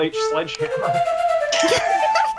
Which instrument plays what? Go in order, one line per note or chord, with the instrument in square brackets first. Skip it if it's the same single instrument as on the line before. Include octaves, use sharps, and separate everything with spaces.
[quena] A4
A#4
C5
F5
F5
E5
F5
E5
D5
E5
F5
G5
A5
A5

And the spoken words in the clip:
H sledgehammer, It's